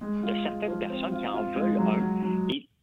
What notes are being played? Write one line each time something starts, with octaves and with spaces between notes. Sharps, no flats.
G#3
F4
G#3
F3
C4
F4
F4
G#3
F#3
F#3
F#3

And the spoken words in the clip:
de certaines personnes qui en veulent un. Et